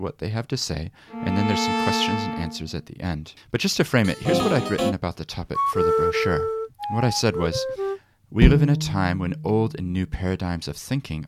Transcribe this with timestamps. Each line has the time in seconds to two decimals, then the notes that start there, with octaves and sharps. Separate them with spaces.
1.11 A#3 A4
4.05 A4
4.25 G#2 D3 F3 C4
4.40 G3 B3 D#4 G#4
4.66 D#5
4.78 A3 C4 C#4 E4 F4 B4
5.55 C#6
5.74 A4
6.13 A4
6.80 G#5
7.32 A4
7.51 C5
7.77 G4
8.42 D#3 D#4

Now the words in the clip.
what they have to say, and then there's some questions and answers at the end. But just to frame it, here's what I'd written about the topic for the brochure. What I said was We live in a time when old and new paradigms of thinking